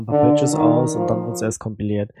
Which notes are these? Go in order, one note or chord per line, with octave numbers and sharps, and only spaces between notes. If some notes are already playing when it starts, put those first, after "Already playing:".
D3
D#3
F3